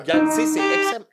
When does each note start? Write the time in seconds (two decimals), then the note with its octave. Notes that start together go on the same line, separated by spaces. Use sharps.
0.14 D#4
0.57 G4